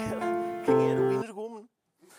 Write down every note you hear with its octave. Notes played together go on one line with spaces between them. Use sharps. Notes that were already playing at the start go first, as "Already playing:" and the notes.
Already playing: A3
F4
C3 A4
G4